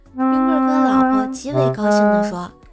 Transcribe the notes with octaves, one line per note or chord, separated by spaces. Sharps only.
C4
C3
G#3